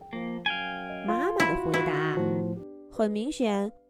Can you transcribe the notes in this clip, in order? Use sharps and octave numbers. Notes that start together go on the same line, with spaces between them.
F3 A#3
F#2 F5 G5 G#5
F4
E4 F#4
D#3 E4
A2 F3